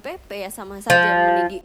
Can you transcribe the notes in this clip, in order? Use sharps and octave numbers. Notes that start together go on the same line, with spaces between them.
F3